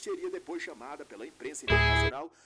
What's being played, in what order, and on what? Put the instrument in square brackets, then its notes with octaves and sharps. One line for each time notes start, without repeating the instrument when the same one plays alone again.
[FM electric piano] D2 A2 [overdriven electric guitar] E4 [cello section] G#4